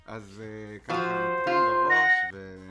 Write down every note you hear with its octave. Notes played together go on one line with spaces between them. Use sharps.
F3 F#4 C5
F4
F#5 A#6